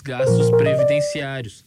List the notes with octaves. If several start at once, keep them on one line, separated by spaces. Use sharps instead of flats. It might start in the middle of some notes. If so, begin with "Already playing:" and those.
C5
A#2 F3 A#4
A#4
A#4
D#5
D5